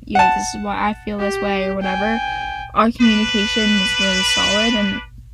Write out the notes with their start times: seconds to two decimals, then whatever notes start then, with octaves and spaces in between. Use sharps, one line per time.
0.15 F#5 A5
1.19 G4
1.82 G5 G#5
3.01 D4 B4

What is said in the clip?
you know this is why i feel this way or whatever our communication is really solid and